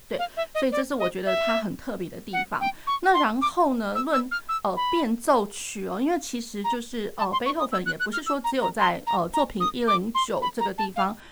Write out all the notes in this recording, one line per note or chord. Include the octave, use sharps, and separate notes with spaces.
F5
E5
D#5
D5
D#5
E5
F#5
G5
C#6
C6
D6
E6
E6
F6
E6
B5
A#5
A5
C6
C#6
D#6
E6
F#6
F#6
F6
E6
A#5
A#5
C6
A#5
A#5
D#6
D6
C6
B5
A#5
A5
F5